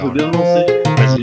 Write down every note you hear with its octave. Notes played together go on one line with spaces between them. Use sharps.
D#4
F3
G#4
D#3
C3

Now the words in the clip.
Je veux bien me lancer. Vas-y.